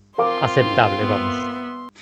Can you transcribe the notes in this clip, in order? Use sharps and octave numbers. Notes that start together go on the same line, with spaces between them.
C4 F4 A#4 F5 C6 D6
B3 E5